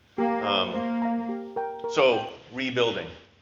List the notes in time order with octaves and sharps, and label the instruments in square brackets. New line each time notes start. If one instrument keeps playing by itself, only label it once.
[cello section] A#3 [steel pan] G4
[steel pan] C5 A#5
[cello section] A#3 [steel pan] C5
[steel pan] F5 A#5
G4
A#4 G5 A#5
A#4
G5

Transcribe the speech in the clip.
Um, so, rebuilding.